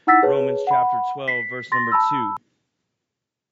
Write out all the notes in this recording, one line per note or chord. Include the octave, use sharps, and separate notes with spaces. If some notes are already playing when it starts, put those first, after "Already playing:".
D#4 E4 F#5 E6 A6 B6
G#4 B4 C#5 A5
F#5 B5
B6 C7
C6 A6 A#6
A5 B5 E6